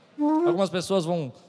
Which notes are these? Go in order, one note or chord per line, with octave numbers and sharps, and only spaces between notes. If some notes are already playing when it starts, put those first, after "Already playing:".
D4
D#4
F4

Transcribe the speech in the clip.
Algumas pessoas vão